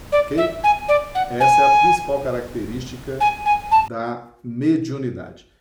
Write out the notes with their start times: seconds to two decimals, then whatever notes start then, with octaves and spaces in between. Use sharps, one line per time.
0.12 D5
0.37 E5
0.64 G#5
0.88 D5
1.15 F#5
1.40 G#5
3.20 G#5
3.45 G#5
3.71 A5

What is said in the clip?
Ok? Essa é a principal característica da mediunidade.